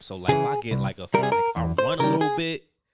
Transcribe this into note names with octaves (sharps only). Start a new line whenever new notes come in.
C#3 E3 G#4
C2
C3 G3 G#4 A#4
A#4
E2
C5
C#3 G3 A#4
G#4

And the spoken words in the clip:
So like if I get like a like if I run a little bit,